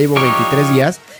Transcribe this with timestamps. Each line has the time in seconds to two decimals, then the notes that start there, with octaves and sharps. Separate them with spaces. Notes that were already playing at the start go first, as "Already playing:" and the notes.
0.16 F3 D4 D#4 G4 C#5